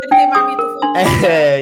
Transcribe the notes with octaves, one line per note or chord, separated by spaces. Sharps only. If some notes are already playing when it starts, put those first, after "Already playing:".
Already playing: C5
D4 G5
G#4 D#6
A#4
D4 C6
F4 D6